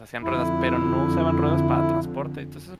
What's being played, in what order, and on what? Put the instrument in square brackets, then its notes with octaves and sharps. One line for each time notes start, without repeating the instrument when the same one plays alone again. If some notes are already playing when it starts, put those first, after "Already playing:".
[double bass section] F2 D3 [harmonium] E4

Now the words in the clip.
hacían ruedas, pero no usaban ruedas para transporte. Entonces